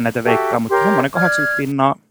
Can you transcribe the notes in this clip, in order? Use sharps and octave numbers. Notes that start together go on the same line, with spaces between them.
F#4 G4 A4 E5
G4 A#4 C#5 C6
D5 F6 G#6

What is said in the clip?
näitä veikkaa, mutta semmoinen 80 pinnaa